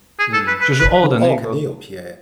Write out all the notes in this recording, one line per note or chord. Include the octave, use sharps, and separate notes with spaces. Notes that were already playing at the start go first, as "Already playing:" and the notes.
G#4
A4
B4
B4
B4